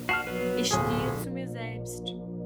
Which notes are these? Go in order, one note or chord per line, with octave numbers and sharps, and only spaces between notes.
F#4 A5 F6 C7
F#3 B3 B4
D1 G#4 A4